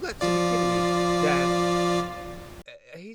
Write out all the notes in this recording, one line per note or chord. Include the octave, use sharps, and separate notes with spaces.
F3 F4 D5